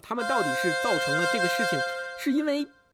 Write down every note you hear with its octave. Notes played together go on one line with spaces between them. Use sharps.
C5 F5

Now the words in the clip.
他们到底是造成了这个事情，是因为